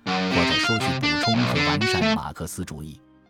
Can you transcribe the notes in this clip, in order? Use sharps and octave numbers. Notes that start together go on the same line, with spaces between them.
F#2
C3
D#4
F5
C3
D4
F5
B1
D3
F#4
A3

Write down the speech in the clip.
或者说去补充和完善马克思主义。